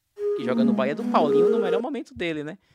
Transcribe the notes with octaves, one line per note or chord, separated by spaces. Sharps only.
G#4
A#3
G#3
A#3
B3
A#4
G#4
A#4
A#4